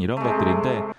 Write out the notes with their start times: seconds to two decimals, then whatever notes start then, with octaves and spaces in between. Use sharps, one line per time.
0.17 A3
0.21 G#3
0.24 C3